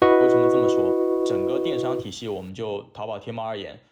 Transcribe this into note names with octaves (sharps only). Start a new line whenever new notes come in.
E4 F#4 B4 D#5 C#6